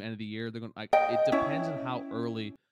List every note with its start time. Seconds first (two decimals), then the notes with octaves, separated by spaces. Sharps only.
0.93 D#5 G5
1.32 C#4 E4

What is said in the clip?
end of the year. They're going like it depends on how early